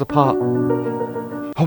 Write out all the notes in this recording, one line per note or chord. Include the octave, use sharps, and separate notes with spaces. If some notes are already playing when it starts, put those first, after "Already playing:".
D4
F#4
B2
D4
A#4
A#3
A#4
A#3
D4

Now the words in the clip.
apart? Or